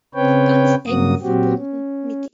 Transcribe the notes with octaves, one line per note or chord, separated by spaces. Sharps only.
C#3 C4 B4 C#5 G5
G2 C#3 F#3 A#3 F#4 D#6
A#2 F#3 C4 F#4 G4
C#4